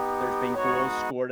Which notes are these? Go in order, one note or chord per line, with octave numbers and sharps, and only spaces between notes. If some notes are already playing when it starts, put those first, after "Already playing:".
Already playing: B3 D#4 G4
G#3 B3 D#4 F#4 C#5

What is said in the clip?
there's been goals scored